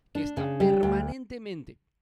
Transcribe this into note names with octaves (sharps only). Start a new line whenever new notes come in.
D4
C#3
G3
D2